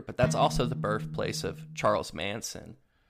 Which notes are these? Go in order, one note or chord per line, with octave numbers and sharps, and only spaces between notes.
D#3 E3 G#3 A#3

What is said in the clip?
But that's also the birthplace of Charles Manson,